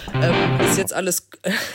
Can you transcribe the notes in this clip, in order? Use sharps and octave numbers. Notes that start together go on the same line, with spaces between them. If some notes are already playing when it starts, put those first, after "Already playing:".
C3
F3 A#3 D4 G4
C3
F3 A#3 D4 G4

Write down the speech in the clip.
Ähm, bis jetzt alles,